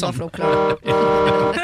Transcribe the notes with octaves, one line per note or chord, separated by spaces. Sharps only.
D#3 G3
D#3 G3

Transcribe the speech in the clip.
Bare for å oppklare det.